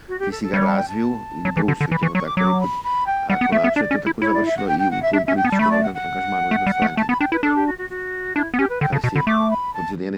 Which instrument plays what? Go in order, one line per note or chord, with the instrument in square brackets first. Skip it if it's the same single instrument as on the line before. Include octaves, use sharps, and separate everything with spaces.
[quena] F#4
G4
A4
A4
[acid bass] G3 [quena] C#5
[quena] A5
G5
A5
[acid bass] F#3
E3
D3
D3
[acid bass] E3 [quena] B5
[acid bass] E3 [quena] C#6
[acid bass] F#3 [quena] C#6
[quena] D6
[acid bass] F#3 [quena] D6
[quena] B5
B5
G5
[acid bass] G3 [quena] F#5
[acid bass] B3
[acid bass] A3 [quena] E5
[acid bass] B3
[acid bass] D4 [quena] D5
[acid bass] C#4
E4
[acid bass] E4 [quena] C#5
[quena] D5
E5
F#5
G5
G5
F#5
E5
[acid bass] D4 [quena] E5
[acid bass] C#4 [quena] E5
[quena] G5
[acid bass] B3
[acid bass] G3 [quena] A5
[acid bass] A3 [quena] B5
[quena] D5
F#5
F#5
[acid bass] A3
G3
A3
[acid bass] A3 [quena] A5
[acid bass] B3 [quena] B5
[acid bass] D4 [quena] G5
[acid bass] E4 [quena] B4
[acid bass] D4 [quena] A4
[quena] G4
F#4
F#4
F#4
[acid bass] D4 [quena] E4
[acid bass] B3
[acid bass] C#4 [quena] G4
[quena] B4
[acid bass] D3 [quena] G5
[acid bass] C#3 [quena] A5
[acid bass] B2 [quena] A5
[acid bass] D3 [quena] B5
[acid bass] A3 [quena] D6
[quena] B5
A5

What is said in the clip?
ti si ga razviju i brusio, ćemo tako reći, a konačno je to tako završilo i u tvojem političkom angažmanu jednoj stranki, ne? Kada si kod Zeljene